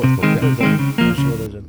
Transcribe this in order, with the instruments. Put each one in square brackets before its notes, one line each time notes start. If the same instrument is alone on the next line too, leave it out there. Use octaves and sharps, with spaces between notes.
[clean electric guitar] C3
D#3 G#3 C4
C3
D#3 G#3 C4
C#3
F3 A#3
C#3